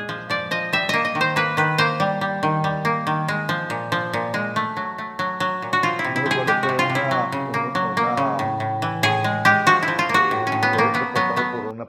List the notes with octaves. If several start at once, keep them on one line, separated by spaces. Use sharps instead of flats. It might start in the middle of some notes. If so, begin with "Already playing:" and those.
Already playing: A#2 G#3 G#4
F3
F3 D5
F3 D#5
G3 E5
A#3 D#5
D#5
D#3
C5
A#3 B4
D#3 B4
A#3 C5
G3
G3
D#3
G3
A#3
D#3
G#3
F3
A#2
F3
A#2
G#3
A3
F#3
A3
F#3
F#3
A#2
F#4
F3 F4
E4
C3
E4
F3
G#4
G#3 G4
F#4
C3
F4
C3
E4
F#3
C#3
A#3
F#3
A#3
C#3
A2
A2
E3
A2 G#4
G#3
G#3 G4
F3 F#4
E4
F3
F4
A#3 F#4
A2
C#4
A2
B3
F3
A#3
A3 B3
F#3 B3
A3 B3